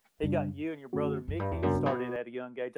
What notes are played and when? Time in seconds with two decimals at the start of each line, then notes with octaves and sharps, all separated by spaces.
0.22 F#2 C#3 G3 D4
0.93 F#2 D3 A3 C#4 F#4
1.28 F#2
1.39 G2
1.51 E2
1.62 F#2 C#3 G3 B3 D4 F#4
1.74 G2
1.86 B2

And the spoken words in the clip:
he got you and your brother Mickey started at a young age.